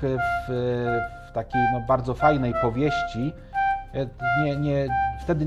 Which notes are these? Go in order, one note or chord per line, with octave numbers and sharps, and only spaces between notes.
F5
F5
G5
F5
E5
F5
G5
F5
G5